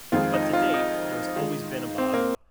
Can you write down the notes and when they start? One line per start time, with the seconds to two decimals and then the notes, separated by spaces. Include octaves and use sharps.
0.12 F2 D#3 G#3 C4 F4
0.33 D#4
0.53 F4
0.74 D#4
1.36 D#3 G#3 F4
1.98 C4
2.14 A#3